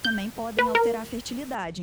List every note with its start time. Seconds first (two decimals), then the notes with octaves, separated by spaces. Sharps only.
0.05 G6
0.59 B4
0.75 A#4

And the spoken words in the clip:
também podem alterar a fertilidade.